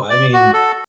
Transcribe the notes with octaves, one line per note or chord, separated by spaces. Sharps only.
D5
F#4
A4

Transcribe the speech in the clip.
I mean,